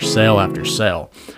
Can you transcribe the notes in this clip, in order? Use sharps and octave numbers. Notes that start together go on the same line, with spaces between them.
C#3 E3 A3 C4 E4 G#4
G4
F#4
F#4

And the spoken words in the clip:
sale after sale.